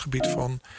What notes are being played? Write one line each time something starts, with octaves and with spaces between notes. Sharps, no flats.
D3 F3 D#5 F5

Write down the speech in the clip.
gebied van